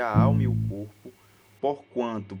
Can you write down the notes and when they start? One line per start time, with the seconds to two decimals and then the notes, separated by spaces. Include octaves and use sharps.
0.14 A1 A2 E3 A3